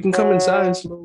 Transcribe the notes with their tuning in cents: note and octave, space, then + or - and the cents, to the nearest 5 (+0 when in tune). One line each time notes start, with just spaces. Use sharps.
F#3 -10